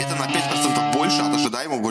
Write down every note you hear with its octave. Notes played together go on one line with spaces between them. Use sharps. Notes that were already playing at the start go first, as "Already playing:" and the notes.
Already playing: C#3
D3
C#3
D3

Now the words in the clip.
это на 5% больше от ожидаемого